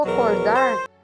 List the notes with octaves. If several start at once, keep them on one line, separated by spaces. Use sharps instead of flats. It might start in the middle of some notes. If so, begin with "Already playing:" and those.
E2 B2 F#3 A#4
C5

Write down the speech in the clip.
acordar,